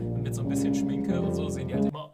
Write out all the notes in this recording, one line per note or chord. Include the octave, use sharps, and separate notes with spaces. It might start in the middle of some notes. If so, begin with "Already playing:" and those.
Already playing: A#1 A#2 G3 A#3
C#2 C#3 G3 C#4
F2 C3 G3
C#3 G#3